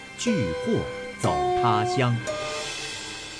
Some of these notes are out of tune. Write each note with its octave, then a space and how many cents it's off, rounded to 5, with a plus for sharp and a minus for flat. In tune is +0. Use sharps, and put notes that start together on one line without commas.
B4 +15
F#4 -40
D#5 -40